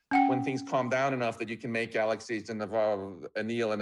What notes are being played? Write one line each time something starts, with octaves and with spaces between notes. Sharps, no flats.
C#4 F#5 G5